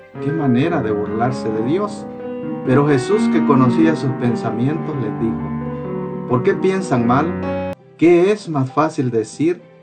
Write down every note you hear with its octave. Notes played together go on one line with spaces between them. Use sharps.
C#3
C#3
F#2
C#3
G#3
C#4
D#3
D#3
B3
B3
D#3
D#3
F#4
A#3
D#4
F#3
C3
D#3
G3
G3
D3
D3
D#2
D3
B3
F#3
F#3
F#3
D#3
B3
F#2
F#2
C#4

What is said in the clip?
qué manera de burlarse de Dios. Pero Jesús, que conocía sus pensamientos, les dijo, ¿por qué piensan mal? ¿Qué es más fácil decir,